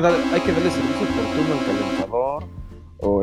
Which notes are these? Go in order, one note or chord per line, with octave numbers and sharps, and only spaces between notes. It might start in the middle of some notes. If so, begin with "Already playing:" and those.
C4 C#4 E4